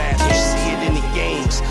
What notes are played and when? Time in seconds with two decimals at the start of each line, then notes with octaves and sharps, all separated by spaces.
0.20 D#4
0.29 F#3 A3 C#4 E4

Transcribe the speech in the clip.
Can't see it in the games.